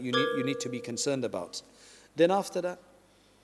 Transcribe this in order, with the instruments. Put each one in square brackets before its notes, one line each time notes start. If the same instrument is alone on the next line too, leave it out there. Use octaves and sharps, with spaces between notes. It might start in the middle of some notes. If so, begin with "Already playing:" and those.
[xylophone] A#4 B4 D6 G#6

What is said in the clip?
you need, you need to be concerned about. Then after that,